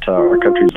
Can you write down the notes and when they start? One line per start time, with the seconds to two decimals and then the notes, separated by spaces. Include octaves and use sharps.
0.17 F4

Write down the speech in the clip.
uh, our country's